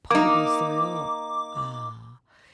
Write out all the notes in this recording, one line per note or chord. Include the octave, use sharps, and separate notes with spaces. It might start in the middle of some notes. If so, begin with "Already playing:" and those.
A#3 D#4 D6